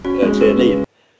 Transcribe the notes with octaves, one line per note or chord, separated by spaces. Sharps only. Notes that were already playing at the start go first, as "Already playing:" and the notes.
C#4 F#4
G#3
C#4 B4
C#3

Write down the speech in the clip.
øh, triatlet.